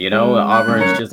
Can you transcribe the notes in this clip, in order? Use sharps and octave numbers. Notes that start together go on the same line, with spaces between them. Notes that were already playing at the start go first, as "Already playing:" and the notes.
G#3
F#6
G#2 C#3 A3
F#2 C#4 A#4 C#5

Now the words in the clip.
You know, Auburn's just